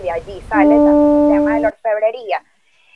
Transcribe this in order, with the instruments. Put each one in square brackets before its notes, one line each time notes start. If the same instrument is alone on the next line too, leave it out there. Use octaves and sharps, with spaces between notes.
[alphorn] D4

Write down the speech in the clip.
de allí sale también el tema de la orfebrería.